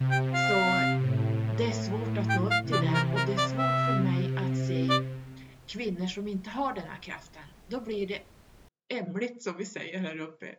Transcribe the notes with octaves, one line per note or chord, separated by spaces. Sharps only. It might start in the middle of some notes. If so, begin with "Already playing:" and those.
Already playing: C3
G5
F5
A2
G5
F5
C3 E3
D5
C3 A#4
A#4
D5
E5
C3
D5